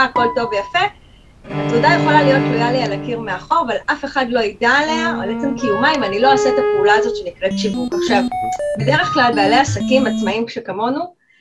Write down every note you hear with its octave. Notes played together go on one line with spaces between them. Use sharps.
B5
D3 D#3 G3
A#3
A#3
C#5
G#4
G3
B3
F4
B3
F#5
D5
C#3
D#6
D4
G#2
A3